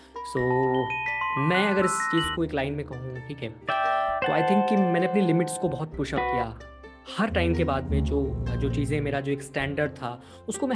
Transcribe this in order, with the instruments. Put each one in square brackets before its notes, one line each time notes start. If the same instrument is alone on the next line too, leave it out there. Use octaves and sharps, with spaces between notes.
[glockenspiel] B5
A#6
A5
G7
D#7
B6
C6
D6
F#6
E6
A#6
F#7
[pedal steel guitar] D5 E5 G5
C5 F#5 A5
F#4 B4
[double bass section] E2
D2
A#1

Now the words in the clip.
सो so, मैं अगर इस चीज़ को एक लाइन में कहूँ ठीक है? तो आई थिंक कि मैंने अपनी लिमिट्स को बहुत पुशअप किया। हर टाइम के बाद में जो जो चीज़ें मेरा जो एक स्टैंडर्ड था उसको मैं